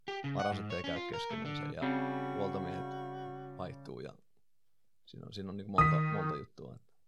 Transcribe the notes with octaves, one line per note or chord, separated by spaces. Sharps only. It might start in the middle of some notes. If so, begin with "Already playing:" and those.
G4
C#3
F#5
G#2
C#5
C#4
F4
A#4
A3
D3
C#3 G3 C4 F#4
D#3 D#6 B6